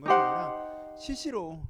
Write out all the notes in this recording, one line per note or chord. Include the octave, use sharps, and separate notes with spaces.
D#4 G4 C5 F#5